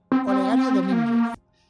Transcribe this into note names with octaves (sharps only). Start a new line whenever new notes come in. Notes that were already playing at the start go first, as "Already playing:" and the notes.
C4
C4
C4
A#3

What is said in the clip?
Olegario Domínguez,